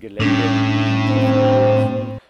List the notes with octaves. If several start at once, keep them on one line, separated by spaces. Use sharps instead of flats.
A2 G3 C#4 D4
C4